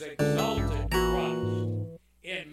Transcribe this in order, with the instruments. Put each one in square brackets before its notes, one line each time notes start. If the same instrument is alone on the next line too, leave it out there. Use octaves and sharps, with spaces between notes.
[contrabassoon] C#2 [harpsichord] D3
[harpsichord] E5
[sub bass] A1 [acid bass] G2
[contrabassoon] A#2 [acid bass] E3 [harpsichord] F#4 A#5
[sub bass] G#2